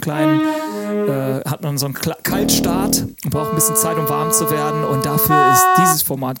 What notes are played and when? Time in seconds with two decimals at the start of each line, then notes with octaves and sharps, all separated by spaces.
0.13 D#4
0.70 G#3
2.30 D#1
3.33 A3
5.29 F#4